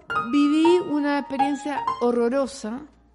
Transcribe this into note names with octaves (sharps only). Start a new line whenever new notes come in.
F6
D#6
A#5
G#5
A#5
C6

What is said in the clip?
Viví una experiencia horrorosa,